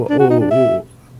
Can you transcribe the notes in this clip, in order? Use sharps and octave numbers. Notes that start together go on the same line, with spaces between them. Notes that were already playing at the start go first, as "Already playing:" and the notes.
D4
F#4
D#4
D4
E5